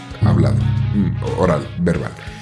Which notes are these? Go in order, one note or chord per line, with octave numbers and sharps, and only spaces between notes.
C#2 G#2 C3 G#3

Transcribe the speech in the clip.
hablado, mm, oral, verbal.